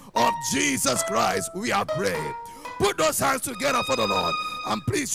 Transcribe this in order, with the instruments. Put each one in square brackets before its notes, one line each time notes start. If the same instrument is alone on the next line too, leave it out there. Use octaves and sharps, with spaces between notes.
[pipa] A#5
E5
D#5
A#4
B4
[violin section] D#6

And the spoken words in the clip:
of Jesus Christ, we are praying. Put those hands together for the Lord, and please,